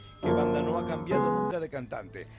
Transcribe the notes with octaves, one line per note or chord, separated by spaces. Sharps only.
F#2 F3 A#3
C#3 G#3 B3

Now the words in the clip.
¿Qué banda no ha cambiado nunca de cantante?